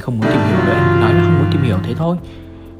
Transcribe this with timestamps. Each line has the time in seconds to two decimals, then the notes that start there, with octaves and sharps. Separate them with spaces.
0.22 B2 D#3 G3 A3 D4
0.51 G2 E3 F#3 F4